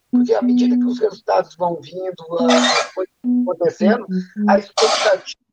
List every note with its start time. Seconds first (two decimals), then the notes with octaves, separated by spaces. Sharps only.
0.13 B3
0.42 B3
2.40 B3
3.25 B3
3.81 G#3
4.09 F#3
4.37 G#3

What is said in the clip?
porque à medida que os resultados vão vindo, as coisas acontecendo, a expectativa